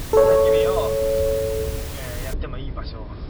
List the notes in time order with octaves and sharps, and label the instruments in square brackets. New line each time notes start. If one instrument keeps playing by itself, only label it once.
[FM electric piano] A4 C#5